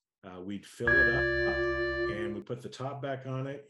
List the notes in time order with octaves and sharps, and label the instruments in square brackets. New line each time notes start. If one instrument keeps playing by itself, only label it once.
[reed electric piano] C2 G#6 [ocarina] F4 [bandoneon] D5